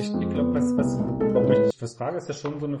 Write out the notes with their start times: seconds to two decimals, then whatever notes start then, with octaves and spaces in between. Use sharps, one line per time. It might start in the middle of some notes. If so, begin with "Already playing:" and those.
Already playing: G#3
0.14 F2
0.35 B3
0.57 B3
0.78 C2
0.99 C2
1.20 G#3 A4
1.35 B4
1.42 A2
1.50 B4